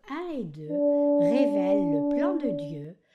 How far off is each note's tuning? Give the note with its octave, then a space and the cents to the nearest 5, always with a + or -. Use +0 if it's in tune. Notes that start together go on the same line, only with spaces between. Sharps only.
D4 -30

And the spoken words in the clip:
1 et 2 révèle le plan de Dieu,